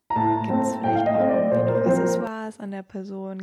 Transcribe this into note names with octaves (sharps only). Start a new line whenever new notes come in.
A#5
A2 A5
A3 C4
A2 G5
F5
D#5
A3 C4
D5
A#2 C5
A#4
C5
F3 C4 C5
A#4